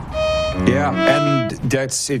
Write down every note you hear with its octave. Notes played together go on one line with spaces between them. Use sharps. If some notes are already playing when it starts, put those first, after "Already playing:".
D#5
F#2
E4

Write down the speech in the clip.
Yeah, and that's it.